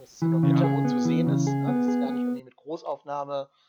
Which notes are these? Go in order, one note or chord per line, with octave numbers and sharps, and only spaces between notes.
E3
C#3
G#4
B3
E3
C#3
G#4
B3
G#4
B3